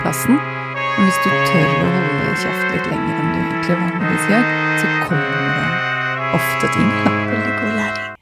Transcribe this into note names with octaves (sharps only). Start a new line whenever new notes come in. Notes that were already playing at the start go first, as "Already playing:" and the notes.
Already playing: C3 C#4 E4 G#4
D#4 G#4 C#5
C#3
F#4 A4 C5
F#3
E3 C#4 E4 A4
D#3 D#4 F#4 A4 C5 D#5
C#3 C4 F#4 C5 D#5 F#5
C3
E4 G#4 C#5 E5
G#2
F#4 C5 E5